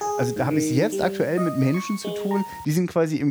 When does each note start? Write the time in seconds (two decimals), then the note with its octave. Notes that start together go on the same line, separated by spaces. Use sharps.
0.01 G#4
0.36 G#2
0.51 D#3
0.92 G3
1.37 D#5
1.74 C#6
2.04 G#3
2.31 A#5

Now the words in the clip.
Also da habe ich es jetzt aktuell mit Menschen zu tun, die sind quasi im